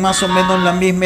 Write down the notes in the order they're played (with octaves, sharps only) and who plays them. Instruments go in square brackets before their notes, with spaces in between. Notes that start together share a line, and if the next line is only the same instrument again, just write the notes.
[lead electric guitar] B2
[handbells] D#6
[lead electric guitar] C#3 [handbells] A#5 C#6
[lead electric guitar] D#3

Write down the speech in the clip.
más o menos la misma